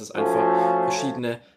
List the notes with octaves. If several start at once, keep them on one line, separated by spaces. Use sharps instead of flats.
F3 A3 C#4 F#4 A4